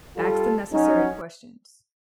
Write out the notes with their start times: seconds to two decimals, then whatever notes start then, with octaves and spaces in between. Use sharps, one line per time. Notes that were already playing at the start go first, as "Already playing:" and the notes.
0.16 G3 F4 A4
0.73 F#3 C#4 D#4